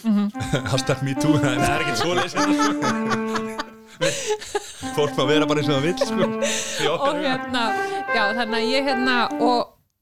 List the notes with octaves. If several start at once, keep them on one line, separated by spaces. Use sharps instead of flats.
C4
C4
D4
F4
D4
A3
C4
D4
C4
A3
C4
G4
C5
A4
G4
D4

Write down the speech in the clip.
Hashtag me too, það það er ekkert svoleiðis hérna sko. Fólk má vera bara eins og það vill sko. Og hérna, já þannig að ég hérna og,